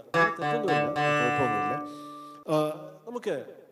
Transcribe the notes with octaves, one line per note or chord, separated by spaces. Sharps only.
E3
D3
D3
D3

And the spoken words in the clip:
അതിന് തെറ്റൊന്നുമില്ല കുഴപ്പമൊന്നുമില്ല. നമുക്ക്